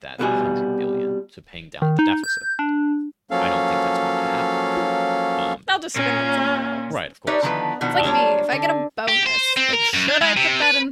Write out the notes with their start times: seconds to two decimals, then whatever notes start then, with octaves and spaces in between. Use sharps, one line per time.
0.18 C2 B2 D3 G3 F#4 G#5
1.82 D#3
1.99 D#4
2.24 G6
2.59 D4
3.31 F3 F#3 A#3 C#4 A4 F5
5.96 A#2 C#4
7.27 D#4 G4 B4 C#5 D5 E5
7.42 D3 D#3 F3 B3 E4 B4
7.81 B2 D#3 F3 D4 F#5
8.03 F#3 G3 A#3 D4 F4 C#5
8.52 D3
9.08 G4
9.26 C5
9.57 C4
9.73 A#4
9.94 F#2
10.08 D4
10.22 G#3
10.37 C3
10.62 B4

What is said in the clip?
that hundred billion to paying down the deficit. I don't think that's going to happen. um, they'll just spend it somewhere else. right, of course. It's like Um, me. If I get a bonus, like, Mhm. should I put that in